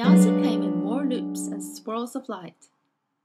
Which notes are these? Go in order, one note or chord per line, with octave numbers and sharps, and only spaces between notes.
F#3 G#3 D4 B4 F5